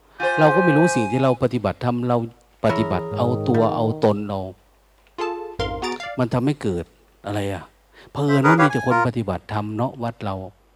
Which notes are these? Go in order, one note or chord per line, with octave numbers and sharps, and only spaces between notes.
F4 G4 C5 G#5
E3 C#4 E4 G#4 A#4
G#2 D#3 G#3 C#5
G3 F#5
F4 G#4 A4 A5
A1 F2 G#2 A#4 F5 C6
B3 F#4 G#4 A#5 A6 D7
D5 F5
C5 E5
C#4 G#4 A#4 B4
G4 B4 C#5 F5
G#5
F4 A#4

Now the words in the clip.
เราก็ไม่รู้สิ่งที่เราปฏิบัติทำเราปฏิบัติเอาตัวเอาตนเอามันทำให้เกิดอะไรอะ่ะเพลินว่ามีแต่คนปฏิบัติทำเนาะวัดเรา